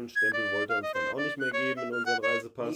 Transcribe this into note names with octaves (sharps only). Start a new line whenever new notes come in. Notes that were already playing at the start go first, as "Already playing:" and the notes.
G#6
D5
F5
D#5
C5
D5
F#6
C#5
E5
F6
F#5
C#5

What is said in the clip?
Ein Stempel wollte er uns dann auch nicht mehr geben in unseren Reisepass.